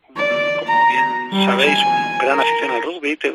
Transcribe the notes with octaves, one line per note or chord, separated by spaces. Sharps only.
D5
A#5
G3
G#5
A#4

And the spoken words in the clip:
como bien sabéis, un gran afición al rugby,